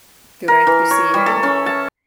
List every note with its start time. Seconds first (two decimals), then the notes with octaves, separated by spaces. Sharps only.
0.48 A#4
0.67 E3
0.91 C#5
1.14 G3
1.26 A4
1.43 C#4
1.66 A5